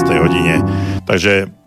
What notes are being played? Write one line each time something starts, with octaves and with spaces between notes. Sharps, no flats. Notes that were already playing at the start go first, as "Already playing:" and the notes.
Already playing: E2 C#3 E3 F4 F#4
E2
G2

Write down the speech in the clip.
hodine. Takže